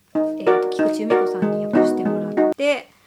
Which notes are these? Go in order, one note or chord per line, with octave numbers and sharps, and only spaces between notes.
D#4
F#4 A#4 D5
D#4
F#4 A#4 D5
G#3
B3 D#4 F#4
G#3
D#4 F#4